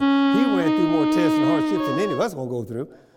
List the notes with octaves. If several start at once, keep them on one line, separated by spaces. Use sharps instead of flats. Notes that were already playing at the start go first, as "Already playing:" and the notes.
Already playing: C#4
D#4
C#5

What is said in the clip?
he ran through more tests and hardships than any of us going to go through,